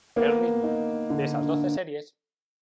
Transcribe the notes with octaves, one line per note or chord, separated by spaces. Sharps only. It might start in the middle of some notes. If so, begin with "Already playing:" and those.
A#3 B3
D#4
D3